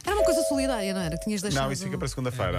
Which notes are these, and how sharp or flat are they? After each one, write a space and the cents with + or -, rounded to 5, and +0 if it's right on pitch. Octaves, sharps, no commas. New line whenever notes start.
C#5 +0 E5 -25